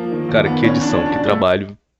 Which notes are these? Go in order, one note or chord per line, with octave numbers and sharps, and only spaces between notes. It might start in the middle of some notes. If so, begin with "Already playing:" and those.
Already playing: F3 A#3
D#3
D#2
D#2 B3
D#3 C#4
F2 D4
C#4
D3
D4
B2
A3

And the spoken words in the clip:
Cara, que edição, que trabalho